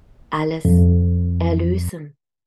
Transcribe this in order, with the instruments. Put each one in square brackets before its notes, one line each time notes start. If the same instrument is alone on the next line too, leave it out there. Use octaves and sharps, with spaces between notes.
[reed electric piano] F2